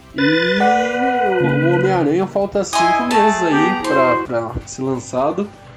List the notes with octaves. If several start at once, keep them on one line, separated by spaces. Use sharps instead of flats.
B4 A6
B4 D5 F#5 B6
C#3 A#3
E4 D#5 G#5 C6
A3 G#4 A5
B3 G4 A#5
E4 F#4 C5 C6